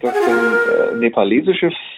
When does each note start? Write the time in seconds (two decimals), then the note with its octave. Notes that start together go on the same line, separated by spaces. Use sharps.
0.06 F#5
0.13 G#4
0.21 F4
0.29 A#4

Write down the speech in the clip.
Das sind äh, nepalesische